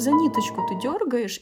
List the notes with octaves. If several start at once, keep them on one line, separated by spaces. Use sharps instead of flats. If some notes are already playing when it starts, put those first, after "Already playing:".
Already playing: A2
B5
B5
A#5